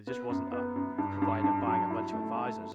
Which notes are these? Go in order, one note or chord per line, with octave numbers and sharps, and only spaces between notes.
B3
F#2
B3
F#2
G2
G2
G2
F#3
E4
A3
A3